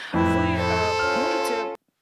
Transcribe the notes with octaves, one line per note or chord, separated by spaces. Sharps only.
F2 A2 F3 E4 B4
A4 C5
C#4 F4 F6